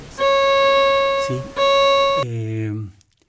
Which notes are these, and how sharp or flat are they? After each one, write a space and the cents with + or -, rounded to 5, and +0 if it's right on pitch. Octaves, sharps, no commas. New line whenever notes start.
C#5 -15
C#5 -5